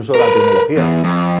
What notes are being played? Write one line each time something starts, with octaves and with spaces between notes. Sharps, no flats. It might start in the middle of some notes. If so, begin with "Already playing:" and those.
A#4 B4
E2
F2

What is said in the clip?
uso de la tecnología.